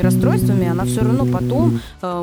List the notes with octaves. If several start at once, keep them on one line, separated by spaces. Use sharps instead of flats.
B2 F#3
B2
B2
B2
B2
B2
B2
B2
A#2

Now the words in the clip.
расстройствами, она все равно потом, э,